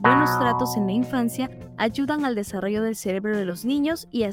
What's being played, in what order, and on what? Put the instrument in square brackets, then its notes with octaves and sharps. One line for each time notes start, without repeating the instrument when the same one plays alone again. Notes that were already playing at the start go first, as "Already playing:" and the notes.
[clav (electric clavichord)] B2 F#3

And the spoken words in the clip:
buenos tratos en la infancia ayudan al desarrollo del cerebro de los niños y a